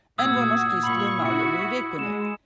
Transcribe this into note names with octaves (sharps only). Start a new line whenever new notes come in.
A#2 F#4 D#6 E6 G#6
A#2 B5 C#6 F#7
E4 F#4 E6 C#7
G#3 E7